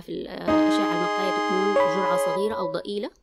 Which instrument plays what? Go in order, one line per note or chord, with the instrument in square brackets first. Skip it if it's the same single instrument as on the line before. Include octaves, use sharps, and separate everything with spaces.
[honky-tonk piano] D#4 [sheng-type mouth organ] G#4 C6
[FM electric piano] C#5 B5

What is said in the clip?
في الأشعة المقطعية تكون جرعة صغيرة أو ضئيلة